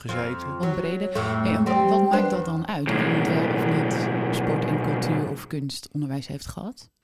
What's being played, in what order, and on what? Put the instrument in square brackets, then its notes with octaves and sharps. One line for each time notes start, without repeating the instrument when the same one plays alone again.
[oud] F2 F3
F#3
F2 A2 A3
G3 C4 G4
B3 D4 C5
E2
[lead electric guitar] B1 A2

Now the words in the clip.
gezeten. Wat breder. Hey, en wat maakt dat dan uit? Of iemand wel of niet sport en cultuur of kunstonderwijs heeft gehad?